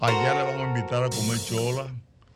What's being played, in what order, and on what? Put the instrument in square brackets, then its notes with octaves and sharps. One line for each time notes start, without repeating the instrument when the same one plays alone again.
[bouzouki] F#4 A4 A#4 C5